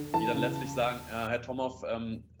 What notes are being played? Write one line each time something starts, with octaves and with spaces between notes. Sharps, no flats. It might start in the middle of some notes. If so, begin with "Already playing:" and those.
Already playing: D3
E3 A5
C#3